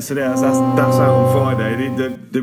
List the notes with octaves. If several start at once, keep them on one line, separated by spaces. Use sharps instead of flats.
G2 B2 C4